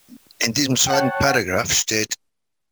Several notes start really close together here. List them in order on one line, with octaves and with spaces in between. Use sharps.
G5 F#5 A5 C#5